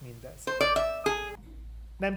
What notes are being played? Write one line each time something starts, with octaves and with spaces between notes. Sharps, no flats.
C5
D5
E5
G#4